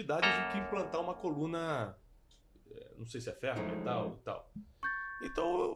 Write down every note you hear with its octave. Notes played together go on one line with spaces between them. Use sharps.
F#2 A#3 A4 A#5
F3 F#3 G#3 A3 D#4 E4
C#6 G6 A6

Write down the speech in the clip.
idade eu tive que implantar uma coluna, não sei se é ferro, metal e tal. Então